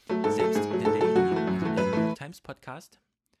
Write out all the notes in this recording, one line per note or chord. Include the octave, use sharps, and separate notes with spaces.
F#3 A3
G#2 A4
F#3 A3 A4
G#2 G#4
F#3 A3
G#2 A4
F#3 A3 A4
F#2 F#4
E3 A3
F#2
E3 A3
F#2 B4
E3 A3